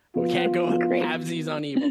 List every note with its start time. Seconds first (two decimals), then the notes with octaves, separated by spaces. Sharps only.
0.15 F3 B3 F4 F#4 B4
0.69 F3 B3 F#4 B4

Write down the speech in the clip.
We can't go Great. halvesies on evil.